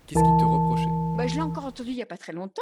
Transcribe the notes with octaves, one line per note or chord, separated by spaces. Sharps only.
C#2 E3 A#4 A5